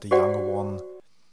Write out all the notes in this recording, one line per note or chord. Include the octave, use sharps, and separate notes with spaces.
F#4 G4 C5 D5 F#5